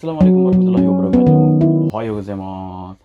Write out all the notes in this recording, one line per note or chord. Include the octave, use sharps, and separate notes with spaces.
F#3
F#3
C#4
B3
D#3
E4